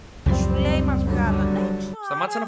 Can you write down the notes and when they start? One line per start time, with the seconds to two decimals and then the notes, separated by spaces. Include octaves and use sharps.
0.26 C#2 F#2 F3 G3 C4
1.07 D3 F#3 G3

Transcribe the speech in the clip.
Σου λέει μας βγάλανε έξω, Σταμάτησε άρα...